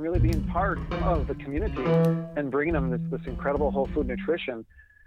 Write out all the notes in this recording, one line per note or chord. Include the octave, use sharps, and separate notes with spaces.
A#2
G3
F3
E3
E3
C#3
D3
F3
E3
D3
D3
C#3
D3
E3
E3
F3
G3
F3
G3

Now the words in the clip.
really being part of the community and bringing them this this incredible whole food nutrition